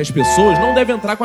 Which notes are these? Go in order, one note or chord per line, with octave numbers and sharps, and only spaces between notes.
D2 A5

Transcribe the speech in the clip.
as pessoas não devem entrar com